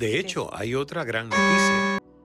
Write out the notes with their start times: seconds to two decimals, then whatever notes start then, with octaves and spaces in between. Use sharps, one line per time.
1.32 G3 C#5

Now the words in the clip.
De hecho, hay otra gran noticia